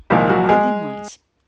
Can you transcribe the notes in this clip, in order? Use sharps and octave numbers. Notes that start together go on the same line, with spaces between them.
C2 A#2 D#3 F3 G#3 D#4
F#3 F#4
G#3 G#4